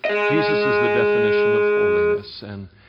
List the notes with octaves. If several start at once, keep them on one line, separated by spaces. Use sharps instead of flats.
G#4 D#5